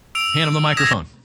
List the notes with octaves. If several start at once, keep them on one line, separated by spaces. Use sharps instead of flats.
E6 D7 F7
D#6 E6 G#6 A#6 B6 E7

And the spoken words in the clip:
Hand him the microphone,